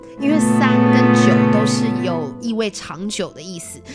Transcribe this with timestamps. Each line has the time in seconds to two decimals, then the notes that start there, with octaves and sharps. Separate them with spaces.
0.20 A#2 C#3 A3 B3